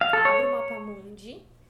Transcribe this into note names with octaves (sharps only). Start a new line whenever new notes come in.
F5
A4
C#5